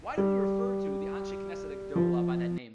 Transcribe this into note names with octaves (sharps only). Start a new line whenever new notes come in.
G3
F3